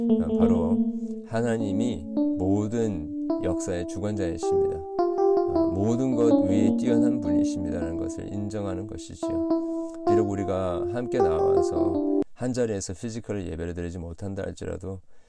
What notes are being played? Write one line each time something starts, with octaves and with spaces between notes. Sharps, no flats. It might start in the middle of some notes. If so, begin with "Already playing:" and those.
Already playing: A#3
A3
A3
A#3
A3
C#4
D4
E4
G4
F4
G4
F4
E4
D4
C#4
A#3
A#3
D4
D4
E4
E4
E4
F4
G4
G4
F4
E4
D4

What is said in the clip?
바로 하나님이 모든 역사의 주관자이십니다. 어, 모든 것 위에 뛰어난 분이십니다라는 것을 인정하는 것이지요. 비록 우리가 함께 나와서 한 자리에서 physical 예배를 드리지 못한다 할지라도